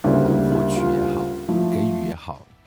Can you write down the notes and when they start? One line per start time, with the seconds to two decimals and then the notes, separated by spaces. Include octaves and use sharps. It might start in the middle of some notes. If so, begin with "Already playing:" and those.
0.04 D2 C#3 G3 A#3 E4
0.28 E4
0.52 E4
0.76 F4
1.49 F3 A3 E4